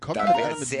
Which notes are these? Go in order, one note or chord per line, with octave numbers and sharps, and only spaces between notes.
E5
F4
A#4